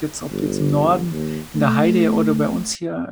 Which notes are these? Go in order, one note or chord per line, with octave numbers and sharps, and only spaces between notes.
G1
D#2
A3